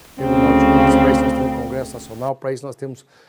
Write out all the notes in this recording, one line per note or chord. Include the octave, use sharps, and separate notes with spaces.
D2 C#3 C4